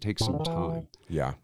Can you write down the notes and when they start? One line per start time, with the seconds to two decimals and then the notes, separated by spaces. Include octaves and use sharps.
0.20 A2
0.27 C3
0.33 D3
0.39 D#3
0.46 E3